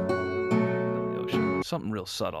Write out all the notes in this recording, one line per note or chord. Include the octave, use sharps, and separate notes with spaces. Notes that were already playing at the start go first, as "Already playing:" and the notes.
Already playing: F#2 F#3 A3
F#4
B2 F#3 A3
F#2 C#3 F#3 A3 F#4